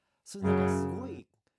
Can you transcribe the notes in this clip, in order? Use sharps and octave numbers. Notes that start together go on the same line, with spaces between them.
F#2 C#3 F#3